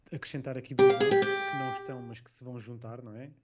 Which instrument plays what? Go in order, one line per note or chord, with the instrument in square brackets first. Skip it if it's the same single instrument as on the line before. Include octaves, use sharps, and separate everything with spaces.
[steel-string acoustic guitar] G4
F5
G#4
G4
G4